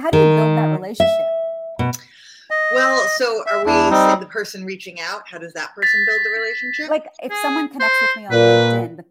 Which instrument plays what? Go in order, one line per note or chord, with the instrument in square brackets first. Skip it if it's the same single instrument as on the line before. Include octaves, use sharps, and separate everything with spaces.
[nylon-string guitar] D#3
E5
B2
[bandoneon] D#5
E5
E2 D4 E4
G3 C4 D#4
[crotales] A6 B6
[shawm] G#4
C5
[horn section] A#2 [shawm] B4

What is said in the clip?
how do you build that relationship? Well, so are we saying the person reaching out? How does that person build the relationship? Like if someone connects with me on LinkedIn, but